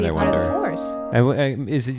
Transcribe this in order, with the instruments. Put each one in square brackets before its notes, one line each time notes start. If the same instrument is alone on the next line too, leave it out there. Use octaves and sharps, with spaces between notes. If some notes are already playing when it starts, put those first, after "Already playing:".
[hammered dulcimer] A#3 C#4 D#4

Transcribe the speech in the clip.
be I a part of the wonder. force. I w- I- is it?